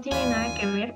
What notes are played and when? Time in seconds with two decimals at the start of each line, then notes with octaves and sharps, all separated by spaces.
0.12 D#2 E3 F4 B4 C5 D5 F5 G#5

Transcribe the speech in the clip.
tiene nada que ver,